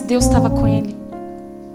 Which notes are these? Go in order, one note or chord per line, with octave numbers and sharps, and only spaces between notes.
A#1 C4
A2 E3 G#3
A#1 C#4
A2 E3 G#3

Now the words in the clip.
Deus estava com ele.